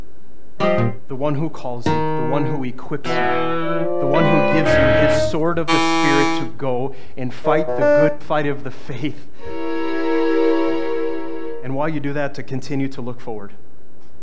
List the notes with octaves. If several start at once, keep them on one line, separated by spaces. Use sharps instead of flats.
F3 G3 G4 C5 D#5
A#2
D#3
B2 E3
F3 D5
G#3 C4 B4
C#2 A2 D3 C#4 D#4
E3
D#3
B2
D4
E4 G4 A#4 C#5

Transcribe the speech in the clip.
the one who calls you, the one who equips you, the one who gives you His sword of the Spirit to go and fight the good fight of the faith. And while you do that, to continue to look forward.